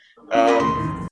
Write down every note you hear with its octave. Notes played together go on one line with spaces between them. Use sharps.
C#4
A#4 D#5 B5
E1 D#2 C#3 C6
D#2 A2 D#3
G1 F2